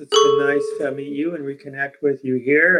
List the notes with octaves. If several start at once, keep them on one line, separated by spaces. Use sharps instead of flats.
G#4 A4 C#6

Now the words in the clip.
It's been nice to meet you and reconnect with you here.